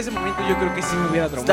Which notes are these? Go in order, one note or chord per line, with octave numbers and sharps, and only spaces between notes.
F#4
C#3 F#3 C4 D4
F3 D5 F#5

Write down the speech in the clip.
ese momento, yo creo que sí me hubiera traumado.